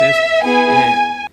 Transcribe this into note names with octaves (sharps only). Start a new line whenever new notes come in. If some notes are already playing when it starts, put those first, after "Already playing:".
Already playing: E5
B3 E4 G#4 G#5